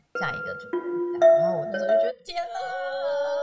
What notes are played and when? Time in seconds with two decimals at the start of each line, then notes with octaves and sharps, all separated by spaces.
0.15 B4
0.73 F4
1.22 E5
1.74 C#5
1.89 E5